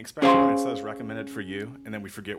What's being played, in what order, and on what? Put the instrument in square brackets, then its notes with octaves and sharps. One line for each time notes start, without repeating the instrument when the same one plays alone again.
[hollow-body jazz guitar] C#4 G#4 C5 F5 G#5 C6